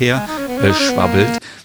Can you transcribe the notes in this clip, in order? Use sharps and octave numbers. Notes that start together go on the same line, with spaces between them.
G#3
D#4
C#4
B3
C#4
D#4
C#4
B3
A#3